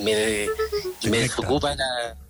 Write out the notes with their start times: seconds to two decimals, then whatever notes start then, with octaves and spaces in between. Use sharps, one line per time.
0.47 A4
0.59 A4
0.72 G#4
0.85 F#4